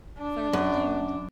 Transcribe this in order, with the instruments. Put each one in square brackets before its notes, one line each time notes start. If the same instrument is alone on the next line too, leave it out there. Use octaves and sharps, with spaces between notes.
[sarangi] D4
[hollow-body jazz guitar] F#2